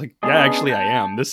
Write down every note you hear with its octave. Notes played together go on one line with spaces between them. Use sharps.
B3 C#4 D4 G#4 D#5
A5 G6